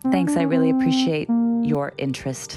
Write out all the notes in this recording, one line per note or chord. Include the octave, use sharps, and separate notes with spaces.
C4
C#4
D4
C#4
C4
A#3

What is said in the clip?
Thanks. I really appreciate your interest.